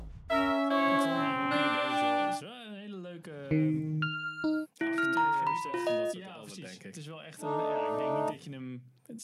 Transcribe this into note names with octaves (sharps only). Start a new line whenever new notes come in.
C#4 A#4 E5
E4 C5 C#5 E5
C4
D4
G5
D#3
F6
D#4
E4
F6
A#5
B5
F4
D#5
A3 D4 D#4